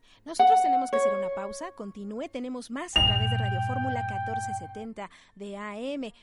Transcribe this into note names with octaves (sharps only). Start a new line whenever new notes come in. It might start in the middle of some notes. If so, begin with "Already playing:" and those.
F#5
C#5
G2 A#2 G5 F7